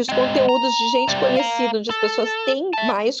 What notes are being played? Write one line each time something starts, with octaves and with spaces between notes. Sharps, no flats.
G#3 C4
A#5
C3 G3
F5 A#5
A4
E5 A5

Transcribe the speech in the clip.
os conteúdos de gente conhecida, onde as pessoas têm mais